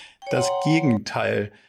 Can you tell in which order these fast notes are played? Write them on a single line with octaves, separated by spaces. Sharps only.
G5 C#5 F#5 C6 A#5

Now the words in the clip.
das Gegenteil